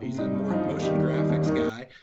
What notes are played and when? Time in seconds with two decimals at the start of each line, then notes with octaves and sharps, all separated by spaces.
0.02 C3
0.18 G3 D#4
0.34 G2
0.50 F3 D#4
0.66 D#2
0.82 D#3 G3 D#4 G4
0.98 D#3
1.14 G3 D#4
1.30 D#2
1.45 D#3 A#3 D#4 G4